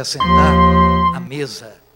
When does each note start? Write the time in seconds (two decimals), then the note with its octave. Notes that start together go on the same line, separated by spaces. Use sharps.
0.20 D#2 F3 C6